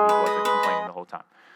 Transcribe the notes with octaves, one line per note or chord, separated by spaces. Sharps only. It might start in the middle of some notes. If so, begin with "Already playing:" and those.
Already playing: G#3
B4
D#5
B4
D#5